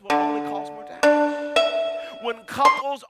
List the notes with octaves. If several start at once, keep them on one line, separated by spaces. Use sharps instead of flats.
D3
D4
E5
C6